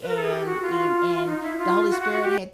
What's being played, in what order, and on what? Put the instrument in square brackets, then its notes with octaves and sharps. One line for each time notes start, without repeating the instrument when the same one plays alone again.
[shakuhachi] B4
A#4
A4
G#4
G4
F#4
F4
D#4
E4
F4
F#4
F#4
F#4
G4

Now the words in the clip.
and, and, and the Holy Spirit had